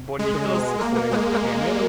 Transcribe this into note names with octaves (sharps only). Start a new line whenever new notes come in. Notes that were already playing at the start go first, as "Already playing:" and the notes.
G#3
A#3
G#3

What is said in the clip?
Pero bonitos. por el género y